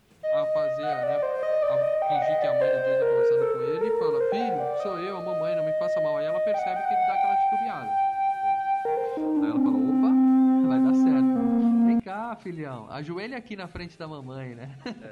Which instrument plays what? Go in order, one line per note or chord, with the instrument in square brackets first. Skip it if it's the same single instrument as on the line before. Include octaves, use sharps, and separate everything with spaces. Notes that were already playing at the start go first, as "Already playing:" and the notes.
[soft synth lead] D#5
F#5
D#5
D5
C5
D#5
D5
D#5
G5
F#5
D#5
D5
C5
A#4
A4
A4
A#4
C5
G5
F#5
D5
D#5
G5
F#5
G5
F#5
G5
A#4
C5
D#4
D4
C4
A#3
A#3